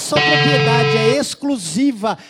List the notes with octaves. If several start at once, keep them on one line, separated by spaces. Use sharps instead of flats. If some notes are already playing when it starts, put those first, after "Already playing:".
A4 F#5